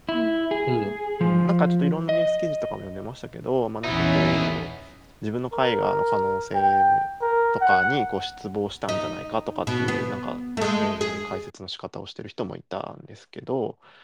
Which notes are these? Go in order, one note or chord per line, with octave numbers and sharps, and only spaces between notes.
E4
G#4
F3
D#5
A#1 E2 B3 C#4 D#4 E4
A#4
G5
A#4
F#5
D#4
B2
B3
G#3 A3
G#4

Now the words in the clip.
うん。うん。うん、なんかちょっといろんなニュース記事とかも読んでましたけど、まあ、なんかこう自分の絵画の可能性とかにこう失望したんじゃないかとかっていうなんか、えー解説の仕方をしてる人もいたんですけど、